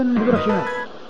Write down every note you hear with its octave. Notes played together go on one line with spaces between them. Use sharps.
G#2 F#3
A#4 B4 D#5 D#6
B4 A5 B5 E6
B5 G#6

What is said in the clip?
أنه بيروح شمال.